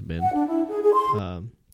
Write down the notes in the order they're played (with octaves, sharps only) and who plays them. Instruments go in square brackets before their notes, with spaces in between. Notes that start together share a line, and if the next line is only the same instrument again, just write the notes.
[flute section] F#5
D4
E4
G#4
G#4
C6